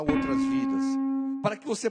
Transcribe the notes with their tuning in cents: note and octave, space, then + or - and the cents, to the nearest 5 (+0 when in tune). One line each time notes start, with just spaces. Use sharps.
C#4 -45